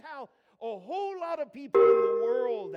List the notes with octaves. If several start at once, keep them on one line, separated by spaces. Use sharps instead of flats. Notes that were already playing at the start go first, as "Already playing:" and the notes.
G4 A#4